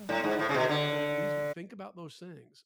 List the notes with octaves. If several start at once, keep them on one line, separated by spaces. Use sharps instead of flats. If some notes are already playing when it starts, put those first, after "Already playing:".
A2
G#2
A2
C#3
B2
D3